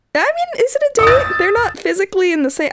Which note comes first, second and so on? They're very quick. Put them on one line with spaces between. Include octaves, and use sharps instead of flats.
E6 D#6 A6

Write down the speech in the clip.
I mean, is it a date? They're not physically in the same.